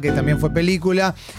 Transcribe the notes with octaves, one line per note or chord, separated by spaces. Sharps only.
G1 D#3 A3 C4 F#4 F#6